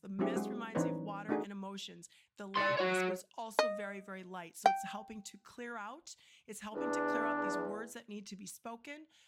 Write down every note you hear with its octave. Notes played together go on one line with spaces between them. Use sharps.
F#3 C4 D4 E4 G4 G#4
G#3 F#4 G#4
E3 C4 D4 D#4 B4 C#5
A3 D4 D#4 F#4 G#4
D5 C6
F#4 C#5
D#5
G5
E2 D4